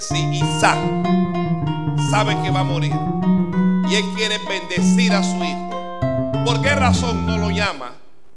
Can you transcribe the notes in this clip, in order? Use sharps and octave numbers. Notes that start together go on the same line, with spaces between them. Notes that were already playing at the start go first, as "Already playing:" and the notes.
Already playing: D#5
D3 F4
D#3 A#4
D#3
F4
F3
F#3 F4
F3
F4
E3
D3
D#3 A#4
D3
A#4
C#3
D#3 F#4
C#3
D#4
D3
D#3 F#4
F3
F#3 D#4
F3
F#3 B4
D#4
B4
D#4
F#3 A4
F4
F4
C5
C3 E5
C3
C#3 A4
C#3
G2 E5
F#2
F2 A4
F2
F2 F5